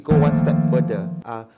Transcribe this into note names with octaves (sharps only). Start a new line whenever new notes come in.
D#3 F3 A3 A#3